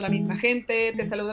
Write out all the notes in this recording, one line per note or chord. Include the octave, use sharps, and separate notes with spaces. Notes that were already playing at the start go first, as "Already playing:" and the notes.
E3 G#3
A3
E3 G#3